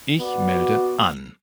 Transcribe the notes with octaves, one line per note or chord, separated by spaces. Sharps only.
B3 F#4 D5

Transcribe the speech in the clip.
Ich melde an.